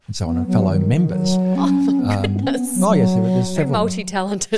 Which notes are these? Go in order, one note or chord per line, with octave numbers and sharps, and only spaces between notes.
B3
F#3
D#3
F#3
C#4
B3
C#4
B3
F#3
F#3